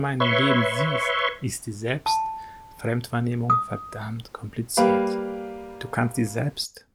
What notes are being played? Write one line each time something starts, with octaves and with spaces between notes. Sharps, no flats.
B4 C#5 E5 C6 C#6
A5
D#6
G3 A#3 G4 B4 F5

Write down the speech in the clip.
meinem Leben siehst, ist die Selbstfremdwahrnehmung verdammt kompliziert. Du kannst die Selbst